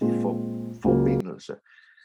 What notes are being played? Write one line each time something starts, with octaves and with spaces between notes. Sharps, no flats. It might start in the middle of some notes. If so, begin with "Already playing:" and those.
A#2 G#3 C4 F4
C#2 C#3 F#3 A#3